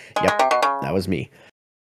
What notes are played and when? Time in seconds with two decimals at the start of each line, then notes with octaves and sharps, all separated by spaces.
0.16 G#3
0.28 G#3
0.39 C3
0.51 B2
0.62 C#3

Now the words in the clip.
Yep, that was me.